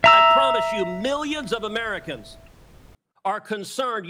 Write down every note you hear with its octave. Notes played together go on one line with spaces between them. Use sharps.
E5 A#5 E6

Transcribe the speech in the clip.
I promise you, millions of Americans are concerned.